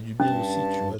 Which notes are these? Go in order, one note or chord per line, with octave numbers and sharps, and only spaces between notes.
G2 C#4 A5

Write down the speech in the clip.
du bien aussi, tu vois. Ouais,